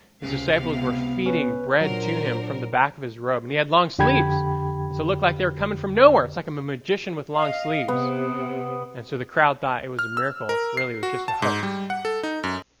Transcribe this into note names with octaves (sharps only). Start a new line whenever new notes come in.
C#2 C3 C#4 F5
B3
C#4 B4
A#2 F#3 D4 A#4 C5
F2 D3 G4 G5 B5 G#6
D#5 F5
C3 B3
F6
E6
A#4
C7
F#4
A5
G#2
G3
F#5
A4
D#4
F#2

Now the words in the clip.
His disciples were feeding bread to him from the back of his robe. And he had long sleeves. And so it looked like they were coming from nowhere. It's like a magician with long sleeves. And so the crowd thought it was a miracle. Really, it was just a hoax.